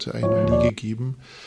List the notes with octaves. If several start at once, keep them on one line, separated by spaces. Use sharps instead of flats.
F3 C#5
D#2
D5